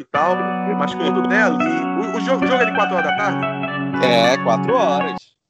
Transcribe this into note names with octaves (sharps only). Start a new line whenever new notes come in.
F#3 B3 D5
F#3 B3
E5
F#3 C#4 F#5
E5
F#3 C#4 D5
F#5
E5
G5
F#5
G5
F#5
C#3 F#3 C#4 G5
E5
E5
D5
C#3 F#3 C#4 B4
D5
C#5
F#3 C#4 C#5
C#5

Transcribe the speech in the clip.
e tal, mas quando der ali. O, o, jogo, o jogo é de 4 horas da tarde? É, 4 horas.